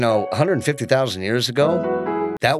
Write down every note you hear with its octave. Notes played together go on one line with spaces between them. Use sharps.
C#5 F#5
F#2 E3 G#3 B3 B4 E5
F#4 B4
E4 G#4